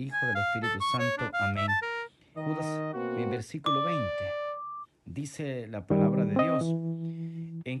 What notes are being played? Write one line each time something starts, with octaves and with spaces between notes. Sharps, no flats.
G#5
F5
A4
C#6
C#5
D4
F5
E5
A5
A#4
D#3 D#5
B2 A#3 C4 F#4
D5 D6
D#3 G3
C4 D#5
E3